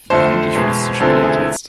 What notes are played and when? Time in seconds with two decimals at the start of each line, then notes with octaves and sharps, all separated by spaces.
0.10 F2 D3 A3 A4 C5
0.55 E2 B2 G#3
1.00 E2 D3 A3 C4 F4 A4
1.23 E4 G#4
1.39 E4